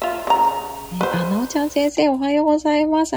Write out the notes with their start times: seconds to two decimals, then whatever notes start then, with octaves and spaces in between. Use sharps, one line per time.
0.02 F4 E5
0.27 C#3 A#5
1.01 B4 C5